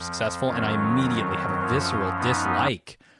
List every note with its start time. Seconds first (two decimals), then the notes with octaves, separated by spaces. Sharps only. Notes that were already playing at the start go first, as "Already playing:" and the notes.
Already playing: F2 F3
0.46 F2 D#3 F#3 C#4 F4
1.61 F#2 F3 C#4 F4
2.18 B3 D#4